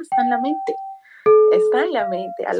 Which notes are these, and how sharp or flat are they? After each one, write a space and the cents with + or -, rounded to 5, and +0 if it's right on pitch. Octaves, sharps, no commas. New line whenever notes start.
G5 -15
A4 -40
F5 -25